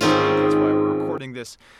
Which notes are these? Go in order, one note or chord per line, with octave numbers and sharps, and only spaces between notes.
G#2 D#3 C4 C#4 F4